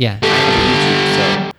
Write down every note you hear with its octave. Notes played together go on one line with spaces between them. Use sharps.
G3 A4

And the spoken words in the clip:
Yeah. I have a YouTube, so.